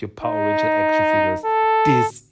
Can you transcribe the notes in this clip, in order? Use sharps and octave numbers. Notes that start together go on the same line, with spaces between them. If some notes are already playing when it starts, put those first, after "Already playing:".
D#4
A4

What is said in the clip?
your Power Ranger action figures, this